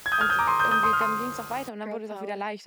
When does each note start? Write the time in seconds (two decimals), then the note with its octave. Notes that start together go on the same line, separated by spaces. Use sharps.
0.06 G#6
0.12 D#6 G6
0.21 F6 G#6
0.30 D#6 G6
0.39 A#5 D6
0.47 C6 D#6
0.60 D#6 G6
0.71 D#6 G6
0.83 C6 D#6
0.93 F6
1.01 C6 D#6